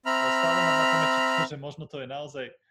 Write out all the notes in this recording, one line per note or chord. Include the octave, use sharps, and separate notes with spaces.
C4 E5 A#5 B5 F6